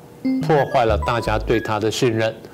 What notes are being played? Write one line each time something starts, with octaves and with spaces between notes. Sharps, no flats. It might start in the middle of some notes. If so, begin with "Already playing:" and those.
C4
D#3
G#6
D5
D2
B5
G#1
G#6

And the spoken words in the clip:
破坏了大家对他的信任。